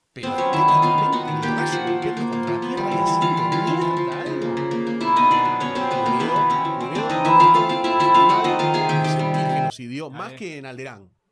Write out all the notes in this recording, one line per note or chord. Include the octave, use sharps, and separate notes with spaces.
B3 C4 C5
F#3 C#4 C#5
D#3 E4 E5
D#3 D#4 D#5
B3 F4 F5
D#3
B3 F#4 F#5
D#3
A#3 G4 G5
F3
F3 F#4 F#5
F3
F3
A#3
A#3
F3
B3
G3
E3
E3
E3 F4 F5
G3
E3 F4 F5
E3
F3
F3
F3
C#3
A#3
C#3
A#3
A#3
B2 E4 E5
B3 D#4 D#5
B2 D4 D5
F#3
B3 C#4 C#5
B2 C4 C5
B2 B3 B4
B2 A#3 A#4
E3 B3 B4
E3
C4 C#4 C#5
E3
C4
C4 D4 D5
E3 D#4 D#5
E3 E4 E5
C4 F4 F5
A3 F4 F5
C4 F4 F5
C4 E4 E5
F3 E4 E5
A3 F4 F5
C4 F#4 F#5
F3 D#4 D#5
D#3 F4 F5
C3 G#4 G#5
D#3 G4 G5
D#3 G4 G5
G3
C3
C3